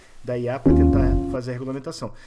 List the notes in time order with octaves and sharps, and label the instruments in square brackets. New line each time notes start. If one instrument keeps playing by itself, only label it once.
[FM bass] D#2 [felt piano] C#4 F4
[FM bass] F#1